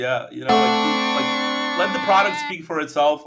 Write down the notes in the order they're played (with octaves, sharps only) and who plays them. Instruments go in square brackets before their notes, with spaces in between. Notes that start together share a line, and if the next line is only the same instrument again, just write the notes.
[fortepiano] A3 [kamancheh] C4 C#6 [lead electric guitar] D4 [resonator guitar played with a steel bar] F#5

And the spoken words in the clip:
Yeah, you know, like who like let the product speak for itself.